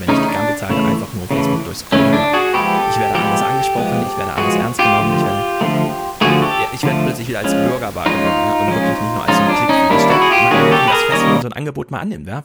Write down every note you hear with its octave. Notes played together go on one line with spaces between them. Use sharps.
C#3 E3 A3 C#4 D#4
D4
C#3 E3 A3
C#3 E3 A3
C#3 E3 A3 C#4
D4
F#4 G#4
F3 G#3 B3 G4 A4
F3 G#3 B3 G4 A4
F3 G#3 B3
F3 G#3 B3 F#4 G#4
F4 G4
D3 F3 A3
D3 F3 A3
D3 F3 A3 F#4 G#4
G4 A4
D3 F3 A3
F3 G#3 C#4
F3 G#3 C#4 D#4 F4
F3 G#3 C#4
F3 G#3 C#4 D#4 F4
D4
C#4 D#4
D#3 G3 A#3 C#4 D4 E4
E4 F#4
G#4
F4 G4
D#3 G3 A#3 C#4 F#4 G#4
G4 A4
B4
G#4 A#4
D#3 G3 A#3 C#4 C#5 D#5